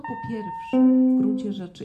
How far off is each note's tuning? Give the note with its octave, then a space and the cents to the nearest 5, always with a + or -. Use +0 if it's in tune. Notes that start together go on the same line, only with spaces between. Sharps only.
A#5 -40
C4 -30